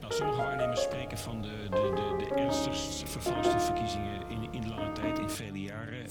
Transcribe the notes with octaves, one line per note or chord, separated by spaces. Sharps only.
A#4
G#4
F5
D#5
C#5
C5
G4
G#4
G4
C#4
D#4
F4
D#4
F4
D#4
D#4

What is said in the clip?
Nou, sommige waarnemers spreken van de, de, de, de ernstigst vervalste verkiezingen in, in lange tijd, in vele jaren.